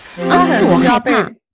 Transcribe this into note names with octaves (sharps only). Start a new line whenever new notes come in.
F3 C4 G4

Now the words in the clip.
他可能是自我害怕，